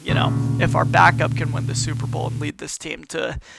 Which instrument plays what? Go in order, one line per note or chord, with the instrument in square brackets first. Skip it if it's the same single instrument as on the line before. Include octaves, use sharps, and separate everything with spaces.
[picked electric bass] D2 A#2 C#3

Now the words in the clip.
You know, if our backup can win the Super Bowl and lead this team to